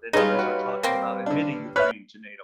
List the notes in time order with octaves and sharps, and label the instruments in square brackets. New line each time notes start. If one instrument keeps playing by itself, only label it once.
[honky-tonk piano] G3 B4 C#5 [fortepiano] G#3 G#4 [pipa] D#4 F4
[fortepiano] F#4
[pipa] A#3 C4
[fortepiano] D3 D4
[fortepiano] B4 C#5 [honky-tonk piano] E5 F6 F#6